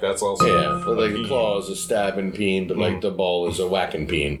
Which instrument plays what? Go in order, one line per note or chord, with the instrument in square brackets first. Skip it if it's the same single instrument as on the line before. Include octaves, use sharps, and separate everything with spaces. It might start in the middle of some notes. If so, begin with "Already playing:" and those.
[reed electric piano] C#2 F3 [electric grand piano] D#6